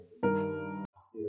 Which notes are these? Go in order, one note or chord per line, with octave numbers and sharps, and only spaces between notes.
G2 D#3 A#4